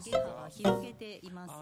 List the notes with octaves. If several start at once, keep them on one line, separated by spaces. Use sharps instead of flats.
C5 E5
G3 F#4 A#4